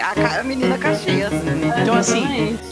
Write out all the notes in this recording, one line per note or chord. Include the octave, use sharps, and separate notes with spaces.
D#3 G#3
F#3 A#3
D#3 G#3
C#3 F#3
D#3
C#3
D#3
C#3 F#3
F#3 A#3
F#3 A#3
D#3